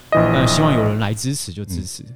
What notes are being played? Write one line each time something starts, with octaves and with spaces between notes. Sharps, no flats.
A#1 E3 D#5